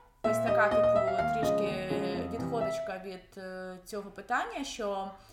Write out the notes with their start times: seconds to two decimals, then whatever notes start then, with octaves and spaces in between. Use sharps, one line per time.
0.24 A#2 E5
0.48 G3 D#5
0.71 A#2 D#5
0.84 D#5
0.95 G3 E5
1.07 F5
1.18 D#2 F5
1.42 C#3 F3 G#3 D#5
1.66 D#2
1.90 C#3 F3 G#3
2.14 F2
2.38 C3 E3 G3
2.61 E5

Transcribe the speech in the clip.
ось така, типу, трішки відходочка від е, цього питання, що